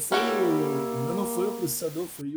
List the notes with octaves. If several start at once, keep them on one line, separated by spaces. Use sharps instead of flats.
G3 A#3 C#4 E4 F#4 G4